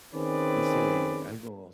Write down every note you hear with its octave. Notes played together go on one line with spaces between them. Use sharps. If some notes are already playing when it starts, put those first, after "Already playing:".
D#3 C4 C#4 G#4 B4 D5